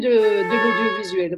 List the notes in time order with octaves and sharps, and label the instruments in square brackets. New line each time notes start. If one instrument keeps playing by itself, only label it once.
[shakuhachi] A4
[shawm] C#5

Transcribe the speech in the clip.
de, de l'audiovisuel.